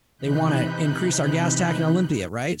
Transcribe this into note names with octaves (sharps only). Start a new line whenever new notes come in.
C3 E3 D#4 B5 F#6 G6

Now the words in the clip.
They want to increase our gas tax in Olympia, right?